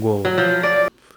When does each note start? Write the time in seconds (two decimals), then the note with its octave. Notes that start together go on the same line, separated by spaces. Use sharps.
0.25 F#3
0.38 F3
0.63 D5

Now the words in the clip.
голову.